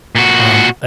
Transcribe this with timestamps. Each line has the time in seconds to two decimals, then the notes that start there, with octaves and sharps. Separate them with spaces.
0.15 A#2 F#4